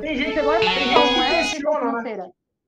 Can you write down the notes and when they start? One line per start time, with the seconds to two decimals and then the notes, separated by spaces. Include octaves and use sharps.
0.19 A4
0.63 F#3 F#5
0.96 B3 G#4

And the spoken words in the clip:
Tem gente, futebol é paixão, não é questiona, né?